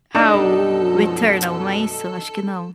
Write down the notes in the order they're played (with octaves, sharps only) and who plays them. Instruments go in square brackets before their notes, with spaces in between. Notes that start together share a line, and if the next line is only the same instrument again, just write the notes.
[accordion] F#2 B2 [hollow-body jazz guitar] D4 [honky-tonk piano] D#4 [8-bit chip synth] A4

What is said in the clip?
Ah, o. Returnal, não é isso? Acho que não.